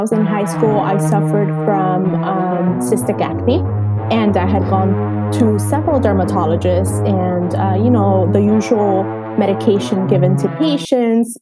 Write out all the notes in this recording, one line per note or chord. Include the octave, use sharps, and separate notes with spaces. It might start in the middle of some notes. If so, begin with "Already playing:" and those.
E3
E3
D#3
C#3
D#3
E3
F#3
F#3
B2
A2
F#2
G#2
A2
F#2
G#2
E2
F#2
G#2
F#2
G#2
A2
A2
G#2
A2
B2
C#3
E3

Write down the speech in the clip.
was in high school, I suffered from um, cystic acne, and I had mm-hmm. gone to several dermatologists, and uh, you know the usual medication given to patients